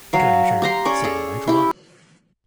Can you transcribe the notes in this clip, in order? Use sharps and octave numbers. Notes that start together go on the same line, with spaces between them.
F#3 F5
G4 A#5 C6
C#4 C#5 D5
G#4 A4
E4 G4